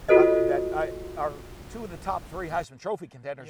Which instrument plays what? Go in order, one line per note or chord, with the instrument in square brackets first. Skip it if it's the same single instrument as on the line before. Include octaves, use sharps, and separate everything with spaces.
[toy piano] F4 F#4 A4 C5 D#5